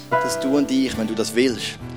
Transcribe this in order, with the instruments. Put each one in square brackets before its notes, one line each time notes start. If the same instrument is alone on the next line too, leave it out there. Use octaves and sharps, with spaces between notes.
[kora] E4 B4 F5